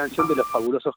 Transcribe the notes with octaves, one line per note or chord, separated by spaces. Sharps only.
D6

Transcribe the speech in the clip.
canción de los fabulosos